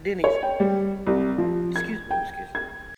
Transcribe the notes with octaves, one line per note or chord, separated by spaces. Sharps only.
C#5
G5
G3
C2
F3
G#6
G5
G#6